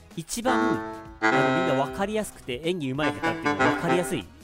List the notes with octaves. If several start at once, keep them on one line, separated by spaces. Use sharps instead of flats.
A2
A2
C3
D3
E3
D3
C3
D3
C3